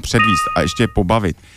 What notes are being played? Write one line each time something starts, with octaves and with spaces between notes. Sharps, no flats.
D#6 A#6 D#7 F7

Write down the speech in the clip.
předvíst a ještě pobavit,